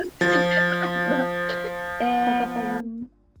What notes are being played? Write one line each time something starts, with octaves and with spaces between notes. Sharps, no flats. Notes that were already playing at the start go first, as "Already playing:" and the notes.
F3 A6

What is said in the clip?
estoy llorando. Eh,